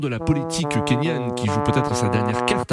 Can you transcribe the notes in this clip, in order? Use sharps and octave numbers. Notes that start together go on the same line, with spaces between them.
E3
D3
B2
D3
B2
B2